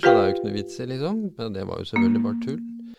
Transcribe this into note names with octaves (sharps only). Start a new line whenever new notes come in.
F4 G4 B4 F5 G5
A#3